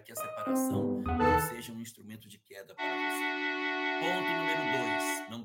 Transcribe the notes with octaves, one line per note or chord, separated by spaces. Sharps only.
D#5 D#6
C4
G#2 G3 B3
E2 F#5 D#6
D#3 A4 B4 A5 F#6
D4 F#4 E5 F#5